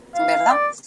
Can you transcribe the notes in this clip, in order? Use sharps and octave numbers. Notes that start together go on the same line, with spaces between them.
F5
D5